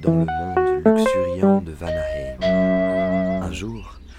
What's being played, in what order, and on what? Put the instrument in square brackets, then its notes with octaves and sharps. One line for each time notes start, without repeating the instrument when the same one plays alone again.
[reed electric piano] E3
F#5
F#4
A3
C5
G3
[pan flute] D#5
[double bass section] F#2 [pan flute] E5